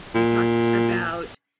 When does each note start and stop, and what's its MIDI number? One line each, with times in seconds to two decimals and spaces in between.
0.15 1.10 46